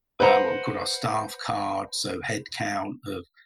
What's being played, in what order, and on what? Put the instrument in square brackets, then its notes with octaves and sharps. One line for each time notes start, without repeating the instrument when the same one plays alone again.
[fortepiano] B4 C5 F#5 A#5